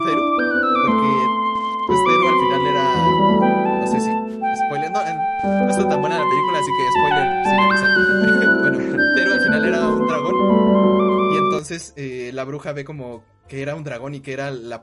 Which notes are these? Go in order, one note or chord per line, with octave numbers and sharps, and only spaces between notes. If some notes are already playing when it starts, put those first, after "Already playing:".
Already playing: E4 D6
D4
B3 G6
C4 F#6
E6
B3 D6
A3 C6
F#3 B5
B3 D6
C4 C6
B5
E3
F#3
G3
A3
B3 G5
A5
A3 A5
G5
G5
G5
G5
G5
G3
B3
F#3
A5
C6
B5
B5
F#3 A5
F#5
G5
G3 A5
C6
G6
G6
F#3 F#6
G3
A3
C4
E4
D4 G6
C4
B3
A3 F#6
F#3
A3 C6
B3 C6
D6
C6
F#3 C6
G3
A3 B5
G3
C6
F#3
D6
C6
D6